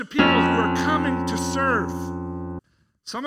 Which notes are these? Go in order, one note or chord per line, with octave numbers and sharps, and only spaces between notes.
F2 C#4 F6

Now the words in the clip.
of people who are coming to serve. Some